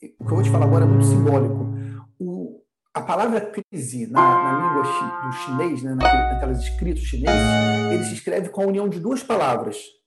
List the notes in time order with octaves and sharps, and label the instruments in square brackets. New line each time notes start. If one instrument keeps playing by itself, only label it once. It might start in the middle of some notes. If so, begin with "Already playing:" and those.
[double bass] A2 C#3
[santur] F3 C6
[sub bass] A#1 [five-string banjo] F#4 D#5 F#5
[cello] A2 F#5 [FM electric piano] G#4 D#5 [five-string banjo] F5